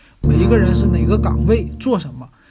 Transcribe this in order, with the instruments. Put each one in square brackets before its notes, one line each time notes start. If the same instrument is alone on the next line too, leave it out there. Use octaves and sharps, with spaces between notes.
[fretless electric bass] D2 A#2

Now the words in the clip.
每一个人是哪个岗位做什么，